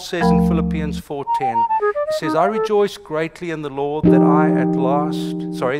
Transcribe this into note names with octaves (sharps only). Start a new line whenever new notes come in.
D2 F3 A3 A#4 G5 B5
A#5
G5
A#5
A5
G#4
D5
D#5
D#4
F5
A4
F3 D#4 G4